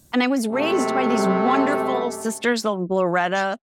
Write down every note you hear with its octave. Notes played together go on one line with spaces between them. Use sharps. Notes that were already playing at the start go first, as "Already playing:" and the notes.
F#2 C3 G#3 A3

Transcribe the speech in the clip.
And I was raised by these wonderful sisters of Loretto